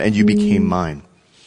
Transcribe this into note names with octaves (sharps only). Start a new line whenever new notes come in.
G#3